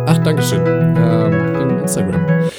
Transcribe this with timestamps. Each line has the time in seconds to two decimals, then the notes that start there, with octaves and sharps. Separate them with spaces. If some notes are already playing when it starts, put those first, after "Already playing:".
Already playing: B2 G#4 B4 E5
0.08 E3
0.22 E4
0.37 B3 B4
0.51 E3 E5
0.65 E4 B4
0.81 E3
0.95 E3 B4
1.10 E4
1.21 E3 E5
1.32 C#5
1.40 C#4 B4
1.54 E4 G#4
1.69 F#3
1.84 F#3
1.98 F#3
2.13 E3 B4
2.28 E3 C#5